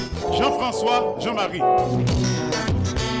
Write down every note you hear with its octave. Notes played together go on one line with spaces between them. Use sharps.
D2 B2 D3 F4 G#4
D2 E3 F#3 G3 A4
G#1 F2
F#3 G#3 B3 C4 E4 F#4